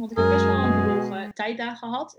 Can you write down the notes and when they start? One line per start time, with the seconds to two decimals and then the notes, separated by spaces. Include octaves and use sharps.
0.17 F#2 G#3 G#4 A#4
0.62 B2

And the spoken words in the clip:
Want ik heb best wel een bewogen tijd daar gehad.